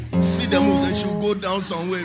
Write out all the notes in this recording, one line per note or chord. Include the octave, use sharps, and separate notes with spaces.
F2 G3
C#4
G#3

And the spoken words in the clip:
See the moves, and she'll go down somewhere.